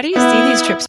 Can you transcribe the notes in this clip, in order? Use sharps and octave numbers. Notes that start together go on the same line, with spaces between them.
B3 E4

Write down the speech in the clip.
do you see these trips